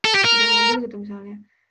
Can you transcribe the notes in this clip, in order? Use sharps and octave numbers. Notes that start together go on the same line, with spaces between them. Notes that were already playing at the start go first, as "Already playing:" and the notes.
A4
G4
A#4